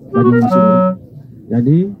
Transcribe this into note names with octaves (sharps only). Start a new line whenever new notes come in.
G4
F#4
A#4
B3
F#3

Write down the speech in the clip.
Banyumas ini. Jadi